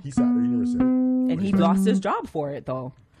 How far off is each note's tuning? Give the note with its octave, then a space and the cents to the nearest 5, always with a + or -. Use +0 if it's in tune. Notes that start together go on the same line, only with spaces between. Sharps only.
B3 -20
C4 -40
G3 -30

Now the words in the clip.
He sat there. He never said it, and he he's like, lost his job for it though.